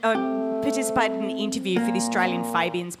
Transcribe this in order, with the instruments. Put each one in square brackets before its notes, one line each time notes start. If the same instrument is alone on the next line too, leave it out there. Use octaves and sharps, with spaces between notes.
[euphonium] A3 [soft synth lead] C4 [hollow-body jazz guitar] G4
[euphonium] A#2 [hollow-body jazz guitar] A#3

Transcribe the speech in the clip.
uh, participated in an interview for the Australian Fabians